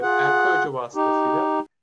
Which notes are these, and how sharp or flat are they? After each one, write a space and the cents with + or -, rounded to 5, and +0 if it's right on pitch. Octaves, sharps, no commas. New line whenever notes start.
F4 +20 G#4 +0 F#5 +0
D#4 +0 G4 +0